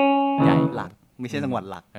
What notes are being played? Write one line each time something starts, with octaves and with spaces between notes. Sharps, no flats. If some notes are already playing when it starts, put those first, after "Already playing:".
Already playing: C#4
D#2 C#3 E3